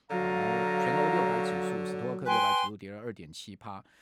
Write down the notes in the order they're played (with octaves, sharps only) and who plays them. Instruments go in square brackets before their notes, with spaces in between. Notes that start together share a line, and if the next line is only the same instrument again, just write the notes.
[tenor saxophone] D3 [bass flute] F#3 [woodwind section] F5 A#5
[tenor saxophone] B4 [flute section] G5 G#5 C6